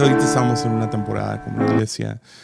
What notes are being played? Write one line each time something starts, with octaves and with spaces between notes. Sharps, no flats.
D3 A3 E4
B2 G#3 C4 E4